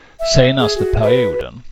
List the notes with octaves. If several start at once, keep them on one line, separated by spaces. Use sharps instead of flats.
E5
G#4
F#4
B4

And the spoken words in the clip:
senaste perioden.